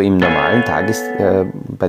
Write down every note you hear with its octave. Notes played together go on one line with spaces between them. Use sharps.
B3 A4 C#5 F5 G#5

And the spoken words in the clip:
im normalen Tages, äh, bei